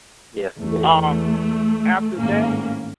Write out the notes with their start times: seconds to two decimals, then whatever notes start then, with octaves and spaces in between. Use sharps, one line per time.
0.58 E2 A3
2.17 G#1 A2 A#3 C#4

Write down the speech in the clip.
Yes, indeed. Um, after that,